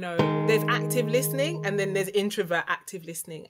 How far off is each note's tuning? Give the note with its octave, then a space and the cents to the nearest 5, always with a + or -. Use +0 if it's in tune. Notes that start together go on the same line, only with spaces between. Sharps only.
D#3 +0 G#3 +0 A#4 -40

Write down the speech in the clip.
know there's active listening and then there's introvert active listening.